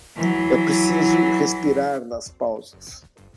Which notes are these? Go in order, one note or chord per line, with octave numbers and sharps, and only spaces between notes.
E3 F#3